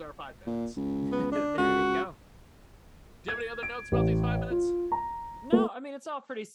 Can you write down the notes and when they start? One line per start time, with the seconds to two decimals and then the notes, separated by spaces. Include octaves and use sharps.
0.46 A#2
0.77 C#2
1.12 B3
1.32 D4
1.58 C#2 F#4
3.28 G#6
3.63 D7
3.92 A1
4.50 F4
4.92 A#5
5.53 A3